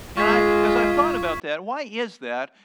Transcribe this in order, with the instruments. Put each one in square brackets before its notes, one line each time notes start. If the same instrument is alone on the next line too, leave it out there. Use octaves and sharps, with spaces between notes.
[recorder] G#3 [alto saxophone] F4 [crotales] C#6 G#6 B6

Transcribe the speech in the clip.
And I as I've thought about that, why is that?